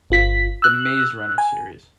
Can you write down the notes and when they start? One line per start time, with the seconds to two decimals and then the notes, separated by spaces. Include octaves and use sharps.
0.10 G1 F4 B6
0.62 E6 F#6
1.38 G#5